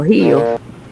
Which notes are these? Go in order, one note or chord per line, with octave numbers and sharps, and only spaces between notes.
A#2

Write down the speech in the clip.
Rio?